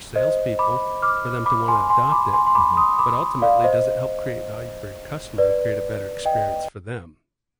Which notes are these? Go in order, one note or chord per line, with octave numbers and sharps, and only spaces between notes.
C5 D#5
B5 D6
D6 F6
B5 D6
G#5 C6
G#5 C6
B5 D6
G#5 C6
C6
B5 D6
C6 D#6
B5 D6
D5 F5
C5 D#5
B4 D5
D#5 G5